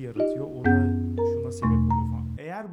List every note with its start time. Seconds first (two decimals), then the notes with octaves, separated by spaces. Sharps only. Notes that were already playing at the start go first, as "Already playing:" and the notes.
0.16 D#4 F4 G4 D#5
0.64 F#2 B3 C#4 G#4 F#5 G6
1.18 A#4 A#5
1.62 E2 B2 A3 C6 C#6
1.90 A#5